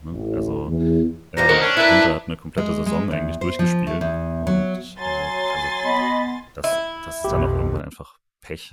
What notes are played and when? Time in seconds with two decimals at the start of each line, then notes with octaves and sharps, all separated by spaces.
0.13 A1
0.68 E2
1.37 F3 G3 F4 A#5
1.49 D#3 F#4 A#4
1.61 C#4 D4
1.77 E4 A#4 B4 E5
2.58 G#3
2.86 G#3
3.11 E2
3.41 C5
3.59 F3
3.87 A3
4.01 E2
4.47 F#3
4.98 F#3 G#5 C6 A6
5.85 B3 D#5 B5
6.64 E4
7.24 B1 F2 B2 G4